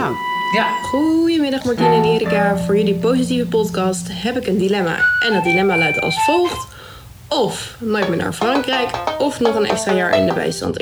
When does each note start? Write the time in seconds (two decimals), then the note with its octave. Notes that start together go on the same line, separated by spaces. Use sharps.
0.10 B5
1.78 E3 A#3 F#4 A4
2.23 F2 D5
4.99 F#6
5.31 A5
5.44 G5
5.68 G5
6.16 A5
6.44 C6
8.02 C#5
8.41 F4
8.55 B4
8.73 F3
8.94 F3
9.07 D#4
9.45 C#4
9.70 A3
9.89 G#3
10.13 E5
10.31 G4